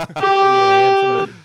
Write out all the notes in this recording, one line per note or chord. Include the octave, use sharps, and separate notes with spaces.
G4